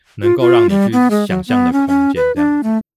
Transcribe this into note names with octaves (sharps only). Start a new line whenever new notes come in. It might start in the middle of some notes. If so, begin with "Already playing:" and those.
F4
F4
G3
B3
G#3
F#3
B3
C#4
C#4
B4
D4
A3